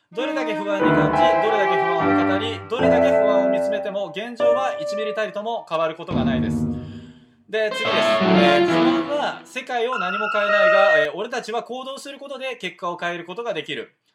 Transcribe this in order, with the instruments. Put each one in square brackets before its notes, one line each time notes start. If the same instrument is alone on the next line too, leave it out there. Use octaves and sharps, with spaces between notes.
[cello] D#4
[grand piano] D2 D#3 B4
[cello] E4 C5 [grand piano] E5 G5 G#5
[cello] G4
[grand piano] G2 G3
[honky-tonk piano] F2 E5 [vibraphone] D5 G5
[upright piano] D5
[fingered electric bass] G1 D#2 B2 A#3
[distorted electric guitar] C5
C#5 E5
A2 F#3
F4
E3 B3
[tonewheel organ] E6 F6
[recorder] D#5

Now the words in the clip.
どれだけ不安に感じ、どれだけ不安を語り、どれだけ不安を見つめても、現状は1ミリたりとも変わることがないです。で、次です。えー、不安は世界を何も変えないが、えー、俺たちは行動することで結果を変えることができる。